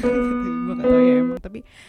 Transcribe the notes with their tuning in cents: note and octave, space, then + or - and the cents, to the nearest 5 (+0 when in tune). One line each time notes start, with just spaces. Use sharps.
B3 -15
B3 +30